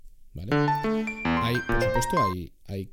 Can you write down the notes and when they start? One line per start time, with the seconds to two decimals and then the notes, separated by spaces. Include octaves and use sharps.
0.51 D3
0.68 A5
0.84 A3
1.07 D7
1.25 E2
1.37 C6
1.55 G6
1.69 A#2
1.82 C5
1.95 A#5
2.17 C6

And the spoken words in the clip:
vale hay por supuesto hay